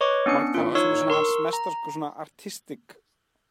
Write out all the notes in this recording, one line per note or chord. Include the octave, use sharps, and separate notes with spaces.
B4 C#5 D#5 C#6 D6
B3 C#4 D4 C#7
F4
D#4 C#5 C#6 E6
A#4 C6 C#6 E6
A#5